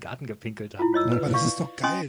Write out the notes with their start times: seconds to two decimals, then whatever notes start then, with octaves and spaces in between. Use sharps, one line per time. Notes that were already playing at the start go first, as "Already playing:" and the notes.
0.79 E4 F4
0.93 F4 C#5 D#5 E6
1.12 B4
1.34 D5 F5 C#6
1.84 C#4 D#5 G#5 C6 D#6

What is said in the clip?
Garten gepinkelt haben. Und Aber das ist doch geil,